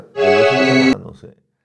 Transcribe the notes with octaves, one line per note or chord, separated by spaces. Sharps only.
G#4 C#5 E5 F#5 G#5 E6
C3 B6 C#7